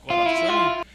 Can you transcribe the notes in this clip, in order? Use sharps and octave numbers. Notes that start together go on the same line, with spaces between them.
F4
E4
F4